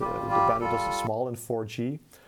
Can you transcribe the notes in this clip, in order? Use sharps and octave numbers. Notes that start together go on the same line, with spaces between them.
G3 F4 G4
G4
G3 F4 A4